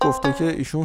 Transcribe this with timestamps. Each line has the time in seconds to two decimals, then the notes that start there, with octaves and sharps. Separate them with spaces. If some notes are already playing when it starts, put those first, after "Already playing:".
0.01 C4
0.24 C#4